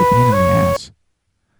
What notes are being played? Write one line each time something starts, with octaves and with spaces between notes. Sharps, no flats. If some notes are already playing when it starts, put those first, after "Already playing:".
Already playing: B4
C#5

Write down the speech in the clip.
a pain in the ass.